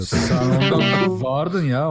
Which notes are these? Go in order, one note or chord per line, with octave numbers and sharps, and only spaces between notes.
A#3 E4 G4
F#3
G3
A#3 E4 G4
G3
F#3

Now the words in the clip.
Sen onda vardın ya.